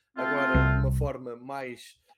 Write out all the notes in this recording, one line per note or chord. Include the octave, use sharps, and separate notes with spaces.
A3 C4 F4
C2